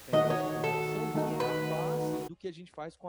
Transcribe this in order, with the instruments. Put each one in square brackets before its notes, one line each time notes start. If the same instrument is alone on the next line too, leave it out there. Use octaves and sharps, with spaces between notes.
[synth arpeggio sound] D#3 A3 D#4 F#4 [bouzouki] D#5
[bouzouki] C#5
A4
[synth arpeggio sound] D#3 A3 D#4 F#4
[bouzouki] B4